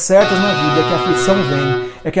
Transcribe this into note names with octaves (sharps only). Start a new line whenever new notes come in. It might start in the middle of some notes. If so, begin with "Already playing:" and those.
F#4 D#5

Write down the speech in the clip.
certas na vida é que a aflição vem, é que